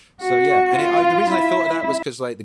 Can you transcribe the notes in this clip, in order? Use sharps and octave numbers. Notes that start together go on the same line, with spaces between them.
F#4
F4
E4